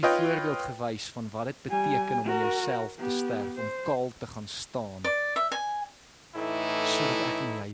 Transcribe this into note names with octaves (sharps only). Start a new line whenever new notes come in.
F4 B4 C#5 D#5 G5
G3 G#5
F#4 A#4
B3 G4
C5
D5
E5
G#5
A2 E3 A3 D#4 E4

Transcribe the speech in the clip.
die voorbeeld gewys van wat dit beteken om in jouself te sterf, om kaal te gaan staan sodat ek en jy